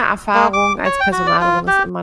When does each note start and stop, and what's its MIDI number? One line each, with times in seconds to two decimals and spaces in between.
0.34 0.48 58
0.53 0.73 86
0.85 1.00 73
1.00 1.08 79
1.12 1.27 66
1.27 1.37 74
1.41 1.59 65
1.67 1.83 67